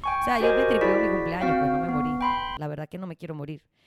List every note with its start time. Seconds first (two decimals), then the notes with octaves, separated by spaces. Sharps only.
0.04 G5 G#5 C#6
0.40 F#4 G4 A#4 C5 D#5 G#5
0.81 E4 F#4 G#4 D5 B6
1.41 C4 F#4 F5 G5
1.89 B3
2.21 G5 B5 C6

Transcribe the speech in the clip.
O sea, yo me tripeo mi cumpleaños, pues no me morí. La verdad que no me quiero morir.